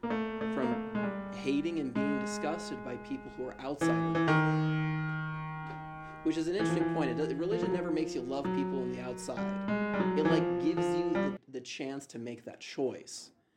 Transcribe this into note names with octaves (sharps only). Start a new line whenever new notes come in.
A#3
A3
A3
A#3
A3
G#3
G3
G#3
E3
E3
D#3
E3
F3
E3
F3
F#3
F3
F#3
G3
G#3
G3
F#3
E3
F3
F3
G3